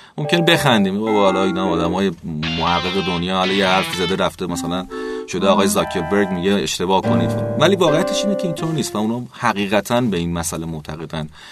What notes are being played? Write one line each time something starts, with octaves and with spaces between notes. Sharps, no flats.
A4 D5 G5
C4 G5 A5 E6 B6 C7
E4 C#6 F6
D#4 G4 G#4 B4 C#5 F5
E2 F5
C4
B2 B3
E3
A4
C4
C4 D#4 F#4 A4
G#3
D#5 E5 F#5 G5 A5 B5
A2 D3 G3 G#3 A#3
C4 D4 G4 C5 D5
F4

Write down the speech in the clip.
ممکن بخندیم. بابا حالا اینا آدمای محقق دنیا حالا یه حرفی زده رفته مثلا شده آقای زاکربرگ میگه اشتباه کنید فلان. ولی واقعیتش اینه که اینطور نیست و اونا حقیقتا به این مسئله معتقدن.